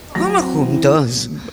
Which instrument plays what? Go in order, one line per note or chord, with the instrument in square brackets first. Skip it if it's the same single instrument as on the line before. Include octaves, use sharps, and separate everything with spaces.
[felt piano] F#3 A#6
C4
E3